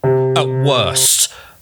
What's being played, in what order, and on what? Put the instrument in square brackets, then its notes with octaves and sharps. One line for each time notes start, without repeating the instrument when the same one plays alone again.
[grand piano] C3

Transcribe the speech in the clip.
At worst.